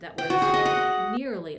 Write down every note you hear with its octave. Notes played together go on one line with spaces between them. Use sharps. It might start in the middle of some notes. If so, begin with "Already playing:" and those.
G5
F#4
G#4
D#5
F#5